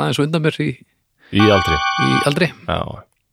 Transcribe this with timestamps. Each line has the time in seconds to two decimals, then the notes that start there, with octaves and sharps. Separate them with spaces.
1.39 G5 C#6 D6 F#6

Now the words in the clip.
aðeins og undan mér í, Í aldri, í aldri. Já.